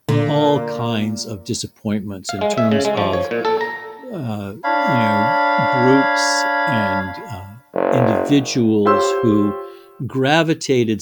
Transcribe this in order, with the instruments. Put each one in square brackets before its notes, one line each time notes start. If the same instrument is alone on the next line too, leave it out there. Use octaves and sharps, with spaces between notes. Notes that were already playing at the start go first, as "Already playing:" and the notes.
[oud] A#2 [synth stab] D3
[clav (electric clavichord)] F5
G#3
E5
C#3
G#3
F3
C#5
A#2
A4
A#5
[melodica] D4 C#5 F5 B5
[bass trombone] F#1
[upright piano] F4 G4 C5 C#5 C6 E6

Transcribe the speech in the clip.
all kinds of disappointments in terms of, uh, you know, groups and uh, individuals who gravitated